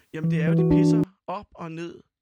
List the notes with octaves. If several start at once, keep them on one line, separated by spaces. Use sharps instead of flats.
E3
E3
F#4
D4